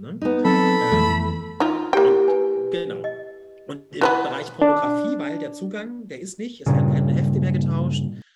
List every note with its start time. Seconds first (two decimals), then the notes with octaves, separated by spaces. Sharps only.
0.21 B3 D#4
0.45 F#3 C4 A4 B5
0.91 F2 E3 A3
1.60 D#4 F4
1.93 A#3 E4 G4 C#5 G5
2.28 B4 G#5
3.04 D#5
4.01 E3 F3 B3 F#4
4.62 D4
6.66 G2 A#2 C#3